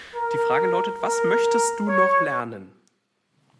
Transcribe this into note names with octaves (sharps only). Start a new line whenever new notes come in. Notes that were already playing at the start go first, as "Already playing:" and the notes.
A#4
A#4
C#5